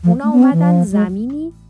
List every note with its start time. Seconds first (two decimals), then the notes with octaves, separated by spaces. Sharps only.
0.04 F3
0.23 A3
0.33 B3
0.43 C4
0.53 E3
0.63 F3
0.92 G#3